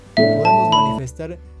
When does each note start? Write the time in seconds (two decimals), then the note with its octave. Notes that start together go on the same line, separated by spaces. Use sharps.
0.17 A2 A3 D4 E5
0.45 A5
0.72 B5